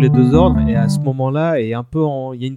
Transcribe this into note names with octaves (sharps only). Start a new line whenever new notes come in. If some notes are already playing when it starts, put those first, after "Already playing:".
Already playing: D3
B3
D2 B3
A3
D3 G3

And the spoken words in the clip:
les deux ordres et à ce moment-là est un peu en, il y a une